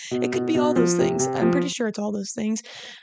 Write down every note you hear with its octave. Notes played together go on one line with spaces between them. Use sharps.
B2
B2
B2
F3
C3
C3
F3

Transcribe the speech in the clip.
It could be all those things. I'm pretty sure it's all those things.